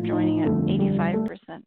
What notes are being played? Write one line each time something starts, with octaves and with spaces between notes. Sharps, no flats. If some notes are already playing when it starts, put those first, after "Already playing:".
Already playing: A#1 A2 F3
D#4
G1 F2 D3 F3 A3
G3
A3